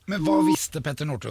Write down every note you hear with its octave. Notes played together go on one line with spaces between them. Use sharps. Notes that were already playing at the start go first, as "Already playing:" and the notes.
D#4